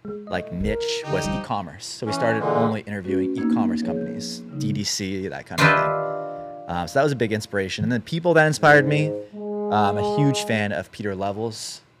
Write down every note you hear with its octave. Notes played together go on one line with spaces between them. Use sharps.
G#3
A3 D#5
E4 A#4
D3 D#4 G4
F3 G3
E3 C#4
A#2 D3 E3 G#3
A3 C#4 F#4 B4
A#3 B3 D4 D#4 E6 G#6
F3 G#4 B4 C#5
G6
C#3 G3 D#4
D4 F4 G4 B4 D#5 E5
G#2
G#3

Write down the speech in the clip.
like niche was e-commerce. So we started only interviewing e-commerce companies, DTC, that kind of thing. Um, so that was a big inspiration, and then people that inspired me. uh, I'm a huge fan of Pieter Levels.